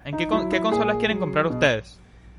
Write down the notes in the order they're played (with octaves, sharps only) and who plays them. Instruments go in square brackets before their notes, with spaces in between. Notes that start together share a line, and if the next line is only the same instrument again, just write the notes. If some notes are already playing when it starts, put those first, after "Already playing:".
[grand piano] D#4
F#3 E4
E4
A#2 G#4
F#3
B2